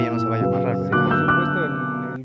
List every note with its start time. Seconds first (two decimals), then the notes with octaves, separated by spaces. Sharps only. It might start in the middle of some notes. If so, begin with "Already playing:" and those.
Already playing: A#2 A#3 E4 E6
0.40 C#3 F#3 B3
0.92 D3 F#3 A#3 D4 D6 F#6
1.11 E6 G6
1.28 D6 F#6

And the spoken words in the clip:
ella no se vaya a amarrar, ¿verdad? Sí, por supuesto, el, el